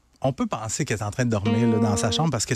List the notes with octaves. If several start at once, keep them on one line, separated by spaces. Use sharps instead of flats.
A#3